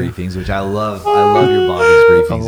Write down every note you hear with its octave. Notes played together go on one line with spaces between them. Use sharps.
G#4
F#4
A#4